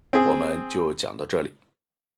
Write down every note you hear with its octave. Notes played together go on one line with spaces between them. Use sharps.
C4 G#4